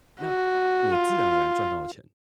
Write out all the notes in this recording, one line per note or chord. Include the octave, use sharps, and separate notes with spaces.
F#4
F4